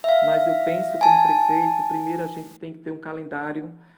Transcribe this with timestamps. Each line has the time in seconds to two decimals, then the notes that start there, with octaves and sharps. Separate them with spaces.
0.04 E5 F5
1.01 G#5 A5